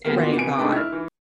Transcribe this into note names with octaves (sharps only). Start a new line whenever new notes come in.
A#3 B3 G4 A#4
A#2 E3 B3 F4 F#4
C3 B3 G#5 D7
G#3 A3 D4 D#4 B4
E4 F6
E3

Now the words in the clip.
And he thought